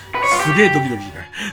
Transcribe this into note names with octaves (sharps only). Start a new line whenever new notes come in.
B4
C#5
F4
G4